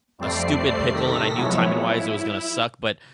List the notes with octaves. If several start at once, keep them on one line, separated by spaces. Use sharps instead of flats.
F2 G3 A3 C4 D5 C7
C3 D#3 A4 A#6 B6
F3 F#3 G#3 B3 E4 C#5
E4